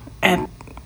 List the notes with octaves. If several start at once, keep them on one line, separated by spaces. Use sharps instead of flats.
A#3 D#4 F#4 A5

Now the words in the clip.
at